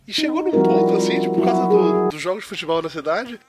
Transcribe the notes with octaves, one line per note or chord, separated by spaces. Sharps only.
D#4
F3 G3 C4 E4 F#4 A#4
F#3 E4 F#4
G#4